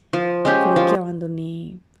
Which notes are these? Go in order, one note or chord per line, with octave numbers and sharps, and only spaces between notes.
F3
G#3 C#4 G4
F3